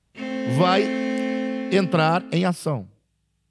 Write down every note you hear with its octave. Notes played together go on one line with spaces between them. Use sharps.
A3 C4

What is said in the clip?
vai entrar em ação.